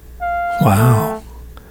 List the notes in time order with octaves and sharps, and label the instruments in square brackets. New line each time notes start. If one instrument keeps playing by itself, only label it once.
[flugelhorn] F5
A3